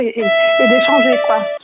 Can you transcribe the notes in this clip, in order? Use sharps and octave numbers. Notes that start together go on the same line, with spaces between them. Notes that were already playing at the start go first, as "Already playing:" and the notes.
E5
D5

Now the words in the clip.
et, et, d'échanger. Quoi.